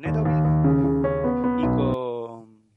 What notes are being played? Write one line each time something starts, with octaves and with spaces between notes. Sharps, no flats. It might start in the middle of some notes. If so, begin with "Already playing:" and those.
D#2
D#2
D#2
C#3
C#3
C#4
B3
B3
B1